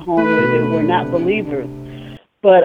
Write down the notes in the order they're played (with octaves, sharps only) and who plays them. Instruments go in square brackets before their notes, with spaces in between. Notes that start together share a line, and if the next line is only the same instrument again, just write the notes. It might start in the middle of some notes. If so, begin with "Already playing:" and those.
[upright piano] A3 [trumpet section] B4
[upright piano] B2
A3
D4
C3